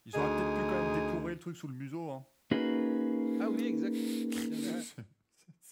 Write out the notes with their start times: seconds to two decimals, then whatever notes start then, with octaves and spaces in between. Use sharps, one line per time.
0.14 D2 D#4 G#4
2.51 A#3 C#4 D#4 F#4 G#4 B4